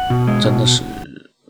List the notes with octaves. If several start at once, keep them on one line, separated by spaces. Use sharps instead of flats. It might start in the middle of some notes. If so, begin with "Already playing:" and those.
Already playing: F#5
B2
G#3
B2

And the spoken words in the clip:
真的是